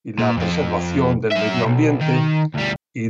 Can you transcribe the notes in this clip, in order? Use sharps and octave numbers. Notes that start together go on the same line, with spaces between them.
A#2
F2 F3
F#2 E5
B1
D#3
D2 G3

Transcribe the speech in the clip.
y la preservación del medio ambiente y